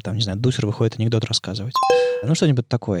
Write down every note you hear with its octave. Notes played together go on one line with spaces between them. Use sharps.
C6
G5
B4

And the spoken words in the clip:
Там, не знаю, Дусер выходит анекдот рассказывать. Ну, что-нибудь такое.